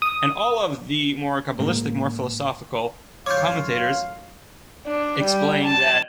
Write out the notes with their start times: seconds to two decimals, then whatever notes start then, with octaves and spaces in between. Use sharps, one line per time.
0.02 D#6
1.59 A2 G#3 A#3
3.26 A1 F#2 F4 C#5 F5 D6 G6
4.87 D4
5.24 G3
5.65 A5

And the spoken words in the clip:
And all of the more Kabbalistic, more philosophical commentators explain that